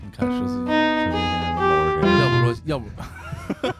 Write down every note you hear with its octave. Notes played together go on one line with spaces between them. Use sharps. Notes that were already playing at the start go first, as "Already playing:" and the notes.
B3
D#4
G#4
G4
G3 F4
C3
B2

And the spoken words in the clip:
你看十四爷，十四爷现在不是搂着谁？要不说要不，